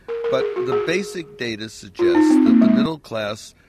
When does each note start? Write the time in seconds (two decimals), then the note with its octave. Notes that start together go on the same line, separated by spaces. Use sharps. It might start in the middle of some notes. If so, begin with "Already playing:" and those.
0.08 A#4
0.24 A#4
0.40 G#4
0.56 F#4
0.72 G#4
1.99 F4
2.15 D#4
2.30 C4
2.46 A#3
2.62 G#3